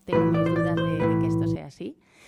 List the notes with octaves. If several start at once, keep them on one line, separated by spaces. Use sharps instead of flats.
B1 A2 E3 B4
D5
C5
D5
C5
B1 A2 E3 B4